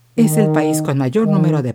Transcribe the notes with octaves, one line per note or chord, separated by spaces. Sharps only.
D#3
D#3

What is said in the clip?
es el país con mayor número de